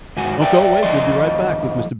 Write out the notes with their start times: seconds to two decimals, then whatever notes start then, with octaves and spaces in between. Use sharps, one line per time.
0.17 D#2 G#2 F#4 G#5
0.41 B4 D5 E5 G5
0.83 D#2 F3 A4 D#5 C6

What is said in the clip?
don't go away. We'll be right back with Mr.